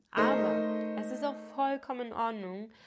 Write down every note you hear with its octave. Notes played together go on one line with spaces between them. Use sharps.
A3 D#4 A#4 C5 D#5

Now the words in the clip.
aber es ist auch vollkommen in Ordnung,